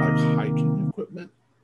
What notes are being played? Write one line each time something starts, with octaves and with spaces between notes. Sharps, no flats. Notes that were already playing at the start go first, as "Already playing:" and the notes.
Already playing: C3 D#3 A#3 D#5